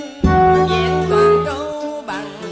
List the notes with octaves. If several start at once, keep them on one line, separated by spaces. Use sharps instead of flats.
E2 F#4
F#4
G#4